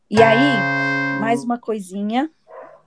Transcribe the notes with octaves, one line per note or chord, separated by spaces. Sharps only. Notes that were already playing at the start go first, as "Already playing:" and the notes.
C#3 C5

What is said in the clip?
E aí, mais uma coisinha